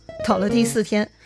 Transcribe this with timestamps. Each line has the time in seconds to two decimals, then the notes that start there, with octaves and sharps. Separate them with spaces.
0.09 E5
0.20 D#5
0.30 C#5
0.41 B4
0.49 C#3 A#3 A#4